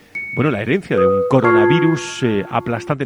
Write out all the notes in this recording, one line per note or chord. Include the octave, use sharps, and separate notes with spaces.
C#7
B4 D#6
F4 A5 C#6 F6 G#6 C7